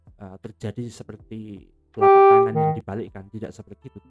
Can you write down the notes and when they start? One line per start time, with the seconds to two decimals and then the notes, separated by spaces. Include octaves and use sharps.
2.01 G4
2.53 D#3